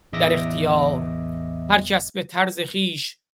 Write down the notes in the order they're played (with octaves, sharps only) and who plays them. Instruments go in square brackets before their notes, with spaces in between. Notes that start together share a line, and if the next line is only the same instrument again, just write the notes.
[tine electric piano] A1 E2 D#5 E5 D6 A#6